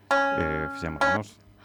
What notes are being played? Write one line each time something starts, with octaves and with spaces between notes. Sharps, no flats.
C#4
C#4